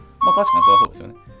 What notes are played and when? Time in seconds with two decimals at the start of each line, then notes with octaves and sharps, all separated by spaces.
0.21 C#6
0.46 C6
0.61 C#6